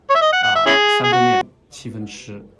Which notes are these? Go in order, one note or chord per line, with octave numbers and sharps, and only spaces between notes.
C#5
E5
D#5
F#5
F#5
E5
C#4 E4 G#4
G#4
F#4